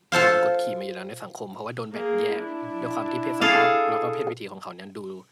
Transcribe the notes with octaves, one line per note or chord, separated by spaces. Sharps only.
F4 A4 C5 F5
A#3 G#4
D4 E4
G#4 A4 F5